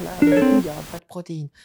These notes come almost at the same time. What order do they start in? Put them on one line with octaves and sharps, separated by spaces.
D4 A#4 C#5 A4 C4